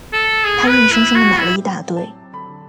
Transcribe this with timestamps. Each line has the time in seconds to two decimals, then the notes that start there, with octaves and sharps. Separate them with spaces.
0.13 A4
0.44 G#4
0.68 B4
0.92 E4
1.15 F#4
1.39 E4